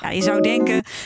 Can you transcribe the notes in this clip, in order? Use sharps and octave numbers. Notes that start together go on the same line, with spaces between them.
A3 D#4 F#4 C#5
D#5
C5
F#3 A3 C4 F#4